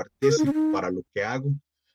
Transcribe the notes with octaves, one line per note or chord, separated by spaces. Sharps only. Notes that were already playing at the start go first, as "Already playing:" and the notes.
G#4
A#4
D#4
C#4
D#4